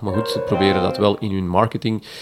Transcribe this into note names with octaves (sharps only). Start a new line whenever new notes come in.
C#5
A#4 C5
B4 C#5
B2 G#3 C4 F4 C#5 D#5